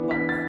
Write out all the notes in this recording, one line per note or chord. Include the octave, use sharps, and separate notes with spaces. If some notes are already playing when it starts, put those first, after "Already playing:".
Already playing: E3 B3 D4
B6
A6